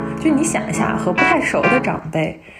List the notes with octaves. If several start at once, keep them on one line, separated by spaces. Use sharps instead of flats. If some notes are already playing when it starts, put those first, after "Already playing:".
Already playing: D2 C#3 E3 A3
D2
C#3 E3 A3
D2 E4 F#4
C#3 E3 A3 F4 G4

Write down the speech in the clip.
就你想一下，和不太熟的长辈，